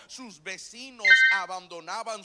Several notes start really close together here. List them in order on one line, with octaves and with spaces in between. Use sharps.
C7 A#6 G6